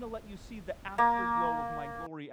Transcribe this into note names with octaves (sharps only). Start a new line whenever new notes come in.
A#3